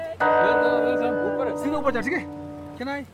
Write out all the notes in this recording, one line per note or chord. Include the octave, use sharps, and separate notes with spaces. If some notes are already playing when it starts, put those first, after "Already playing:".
D3 D#4 B4 F#5